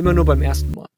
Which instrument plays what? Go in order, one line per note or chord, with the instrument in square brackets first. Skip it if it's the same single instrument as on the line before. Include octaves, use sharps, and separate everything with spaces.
[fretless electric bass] D2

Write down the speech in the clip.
immer nur beim ersten Mal.